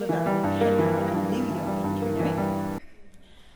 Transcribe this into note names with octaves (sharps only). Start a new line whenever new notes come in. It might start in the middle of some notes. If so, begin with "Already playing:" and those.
Already playing: A#3
E3
G3
G2
A#3
E3
G3
G2
A#3
E3
G3
G2
A#3
E3
G3